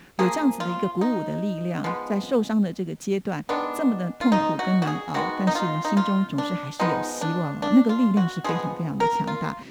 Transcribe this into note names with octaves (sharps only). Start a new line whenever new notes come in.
F3 A#3 G#4
F4
D#4
F3 G#3 B3
D#3 G#3 B3 D4
F4
D#4
F#4
F#4
G#4
D#3 G#3 B3 F#4
D#4
F4
D#4
F4
D4
F3 G#3 B3 D#4
D4
D4
F4
F#4
F3 G#3 B3 G#4
A#4
F4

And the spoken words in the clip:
有这样子的一个鼓舞的力量，在受伤的这个阶段这么的痛苦跟难熬，但是呢，心中总是还是有希望哦，那个力量是非常非常的强大。